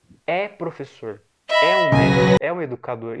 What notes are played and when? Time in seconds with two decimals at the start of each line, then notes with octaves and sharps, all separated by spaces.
1.49 D#5 E5 B5
1.92 E1 C#2 C#3 F#3 B4 G#5 A#6